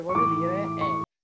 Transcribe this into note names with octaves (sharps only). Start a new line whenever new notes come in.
C#6
A2 E3 D6
D6
C#6